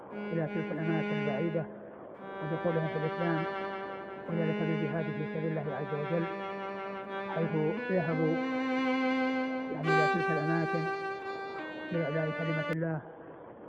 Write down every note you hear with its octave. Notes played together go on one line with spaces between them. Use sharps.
G#3
G#3
G#3
G3
G#3
G#3
G3
G3
G#3
B3
C4
G4
G4
G4
D#4
D4